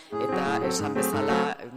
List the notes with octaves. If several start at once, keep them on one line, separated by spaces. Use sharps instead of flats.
A2 G#4
F#3 C4
A2 G#4
F#3 C4 A4
G#2 G#4
F#3 A3 C4 G#4
G#2 A4
F#3 A3 C4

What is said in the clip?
eta esan bezala